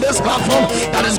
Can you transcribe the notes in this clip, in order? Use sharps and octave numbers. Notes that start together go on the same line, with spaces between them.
F2
B2 G5 A#5
A#2 G3 B3 E4 A#4 G5
A#3
D#3
D5